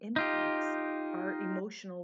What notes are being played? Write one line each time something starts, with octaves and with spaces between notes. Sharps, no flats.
D#4 F4 G4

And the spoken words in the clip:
impacts our emotional